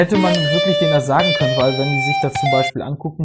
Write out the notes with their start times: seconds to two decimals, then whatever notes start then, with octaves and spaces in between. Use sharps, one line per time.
0.15 D#4
0.26 D#5
0.35 D5
1.20 D5
1.41 D#5
1.61 G5
2.36 G5
2.46 F5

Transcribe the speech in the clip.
hätte man wirklich denen das sagen können, weil wenn die sich das zum Beispiel angucken,